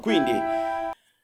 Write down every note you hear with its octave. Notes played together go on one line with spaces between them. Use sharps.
E4 G5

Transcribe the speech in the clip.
Quindi